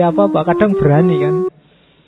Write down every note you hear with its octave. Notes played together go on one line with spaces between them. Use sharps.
D#4
F4
G4
F#4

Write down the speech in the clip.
apa-apa kadang berani kan.